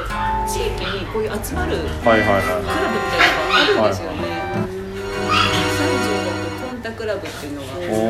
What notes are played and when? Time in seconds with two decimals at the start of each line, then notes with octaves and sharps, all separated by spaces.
0.10 F#3 G#3 A5
1.50 D#2
2.01 B3 G4
2.67 F#4 G4 C5 F6
4.19 F2 D5
4.31 G5
4.54 F#2 A2 E3 G#3 E4
4.89 G2 D#4 F#4 B4 F6 C#7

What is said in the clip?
地域にこういう集まるはいはいはいクラブみたいなのがあるんですよはいね、三条だとポンタクラブっていうのが